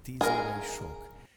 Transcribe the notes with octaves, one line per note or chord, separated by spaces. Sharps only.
G#4 A#4